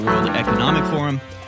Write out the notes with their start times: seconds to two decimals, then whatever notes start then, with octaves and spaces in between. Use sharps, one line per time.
0.07 E3 F#3 A3
0.28 G2
0.47 F#3 A3 B3
0.67 F#3 A3 E4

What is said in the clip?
the World Economic Forum,